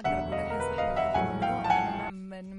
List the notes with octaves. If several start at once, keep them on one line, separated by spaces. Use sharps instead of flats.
E1 D2 D3 E5 F#5
D#5 F5
A#4
B4
D#5 F5
E5 F#5
A#1 A2 F#3 F#5 G#5
F5 G5
A5
F#5 G#5